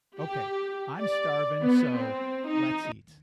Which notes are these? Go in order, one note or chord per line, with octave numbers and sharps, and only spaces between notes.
G4
D5
B3
C4
D#4